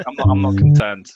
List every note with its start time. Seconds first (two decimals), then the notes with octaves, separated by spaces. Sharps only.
0.24 G2
0.62 D3